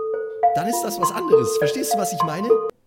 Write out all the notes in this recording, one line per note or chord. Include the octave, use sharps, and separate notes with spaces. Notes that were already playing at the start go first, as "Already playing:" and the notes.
Already playing: A4
C5
F5
F4
C6
A4
D5
F5
C6
A4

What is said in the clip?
dann ist das was anderes. Verstehst du, was ich meine?